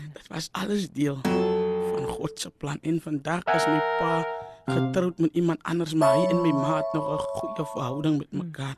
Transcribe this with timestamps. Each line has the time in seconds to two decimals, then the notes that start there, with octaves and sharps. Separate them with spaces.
1.25 F2 F#3 A4
3.47 A#4 E5 F#5 G#5
4.68 C3 F5
6.01 C#5 E5 A5 B5 C#6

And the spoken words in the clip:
Dit was alles deel van God se plan. En vandag is my pa getroud met iemand anders, maar hy mm. en my mm. ma het nog 'n goeie verhouding met mekaar.